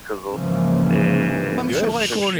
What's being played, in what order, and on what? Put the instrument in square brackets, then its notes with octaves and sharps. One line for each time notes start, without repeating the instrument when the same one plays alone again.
[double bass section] G#2 C#3 E3 F3 A#3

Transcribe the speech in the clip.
כזאת. במישור יש, העקרוני,